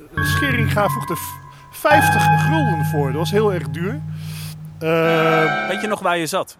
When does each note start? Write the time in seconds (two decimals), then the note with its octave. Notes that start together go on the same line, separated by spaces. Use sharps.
0.17 F#2 D3 C#6 G6 G#6
0.50 C#3
0.82 B5 C6
1.91 G2 D#3 G#5 G6
5.05 C#2 E5 F#5 G5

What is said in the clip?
Scheringa vroeg er v- 50 gulden voor. Dat was heel erg duur. Eh, Weet je nog waar je zat?